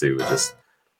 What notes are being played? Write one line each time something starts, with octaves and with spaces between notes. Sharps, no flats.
B1 A2 F3 A3 B4
A#4
B4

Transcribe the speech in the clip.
to were just